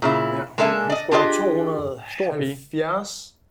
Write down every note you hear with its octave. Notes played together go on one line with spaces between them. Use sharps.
A#2 C#3 E4
G#3 A#3 D4 A4 E5 G#5
D5 D#5
D4 F4 G4 G#4 D#5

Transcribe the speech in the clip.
øh, Ja, hun, hun squatter 270